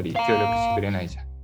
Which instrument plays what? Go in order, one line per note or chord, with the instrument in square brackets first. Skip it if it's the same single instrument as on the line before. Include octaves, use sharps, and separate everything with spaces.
[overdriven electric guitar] F5 A#5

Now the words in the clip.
り協力してくれないじゃん。